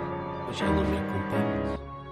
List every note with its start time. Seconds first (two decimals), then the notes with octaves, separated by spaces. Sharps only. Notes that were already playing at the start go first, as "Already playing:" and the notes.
Already playing: G1 F2 C#3 F3
0.60 G#1 G2 D#3 G3
1.32 G#2 E3 G#3 C#4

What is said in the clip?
pues ya no me acompañas,